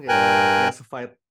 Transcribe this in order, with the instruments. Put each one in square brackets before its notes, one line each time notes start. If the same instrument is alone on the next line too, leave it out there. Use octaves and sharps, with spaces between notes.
[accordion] G2 A#4 G5 G#5 F#6